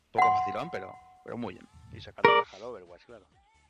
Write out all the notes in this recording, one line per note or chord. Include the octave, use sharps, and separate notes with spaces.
F#5 C6
G#4 A#4 D5